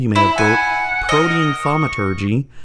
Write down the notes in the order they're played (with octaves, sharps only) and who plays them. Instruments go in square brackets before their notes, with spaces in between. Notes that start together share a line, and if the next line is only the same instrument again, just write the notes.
[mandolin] E4
[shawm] F#5 [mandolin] G#5
[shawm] A#4 [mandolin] D#5
[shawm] C#6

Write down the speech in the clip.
you may have brought Protean Thaumaturgy